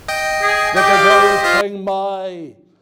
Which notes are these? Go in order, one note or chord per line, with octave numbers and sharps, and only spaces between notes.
D#5 G5
G#4
G4 D#5 G5
D5 F5
C5 D#5
F4 C5 D#5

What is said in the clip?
That the very thing, my,